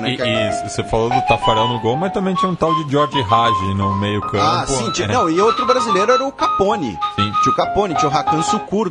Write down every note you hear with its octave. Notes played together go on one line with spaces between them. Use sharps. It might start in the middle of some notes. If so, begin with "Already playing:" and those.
Already playing: F#5
D#5
E5
F5
F#5 G5
G#5
G5 B5
A5
A5
G5
F#5
C#6
C6
C6
A#5 B5
C6
C#6
C6
C6
B5
D#6
D#6
E6
E6
D#6 E6
D#6
C#6
D6 E6
D#6
C6
E6
A#5 D#6
A5 D6
A#5 D#6
E6
A5 D#6
G#5
D#6
E6
D#6
F5
F5
F#5 D#6
G5
G#5 D#6
D#6
G#5 D#6